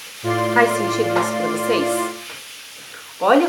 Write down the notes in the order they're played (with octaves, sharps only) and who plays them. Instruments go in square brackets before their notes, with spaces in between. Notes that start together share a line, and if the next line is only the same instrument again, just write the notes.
[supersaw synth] A2 F4 D5 C6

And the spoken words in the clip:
Faz sentido isso para vocês? Olha